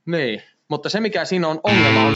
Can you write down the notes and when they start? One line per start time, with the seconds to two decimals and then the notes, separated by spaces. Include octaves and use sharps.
1.68 A2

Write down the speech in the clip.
Niin, mutta se mikä siinä on ongelma on